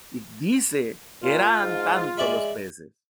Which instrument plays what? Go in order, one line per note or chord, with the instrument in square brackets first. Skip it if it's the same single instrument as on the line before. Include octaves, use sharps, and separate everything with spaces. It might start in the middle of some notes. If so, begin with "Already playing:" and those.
[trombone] A#2 [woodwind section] F4
[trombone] G#2
[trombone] G#3 [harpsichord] D5 E5 B5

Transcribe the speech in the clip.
Y dice que eran tantos los peces